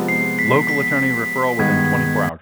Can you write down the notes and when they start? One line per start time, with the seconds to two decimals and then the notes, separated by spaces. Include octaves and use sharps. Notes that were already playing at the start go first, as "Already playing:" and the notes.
Already playing: C3 F3 G#3 B3 D#4
0.08 C7
0.39 B6
0.68 B6
1.59 G2 D#3 G#3 B3 G#6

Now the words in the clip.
local attorney referral within 24 hours.